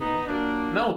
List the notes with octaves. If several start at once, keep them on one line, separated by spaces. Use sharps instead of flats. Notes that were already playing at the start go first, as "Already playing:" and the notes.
Already playing: B3 D#4
A#2 F#3 A#3 D4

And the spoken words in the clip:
não. Não,